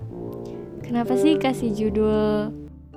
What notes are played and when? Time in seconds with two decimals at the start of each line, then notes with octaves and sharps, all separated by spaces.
0.10 A#1
0.70 C#2
1.05 G3
1.53 A#1
2.05 D3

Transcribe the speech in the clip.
Kenapa sih kasih judul